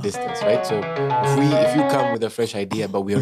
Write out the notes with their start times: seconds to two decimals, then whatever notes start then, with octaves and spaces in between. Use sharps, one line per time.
0.14 B3
0.28 A#3
0.41 G#3
0.55 F#3
0.69 E3
0.82 E3
0.96 C#3
1.10 B2
1.23 C#3
1.37 C#3
1.51 D#3
1.65 B3
1.78 C#4
1.99 C#4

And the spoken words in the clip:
distance, right? So if we if you come with a fresh idea, but we Mm-hmm.